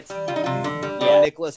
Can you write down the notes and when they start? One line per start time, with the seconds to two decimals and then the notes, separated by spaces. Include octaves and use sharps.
0.10 G3
0.28 G3 F4
0.36 D#4
0.44 C3 F4
0.64 D3
0.83 G3
1.01 G3 D5